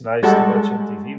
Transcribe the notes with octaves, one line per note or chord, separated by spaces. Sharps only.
G3 G#3 F#4 A4